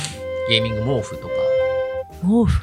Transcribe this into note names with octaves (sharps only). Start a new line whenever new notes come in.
C5
C5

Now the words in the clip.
ゲーミング毛布とか、毛布。